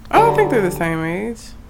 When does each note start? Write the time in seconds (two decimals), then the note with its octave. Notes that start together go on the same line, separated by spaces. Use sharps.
0.15 D3 F#3 G3 D4